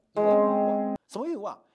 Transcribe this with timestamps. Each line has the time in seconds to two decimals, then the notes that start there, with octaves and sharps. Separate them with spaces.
0.16 G#3
0.23 C#4
0.31 C4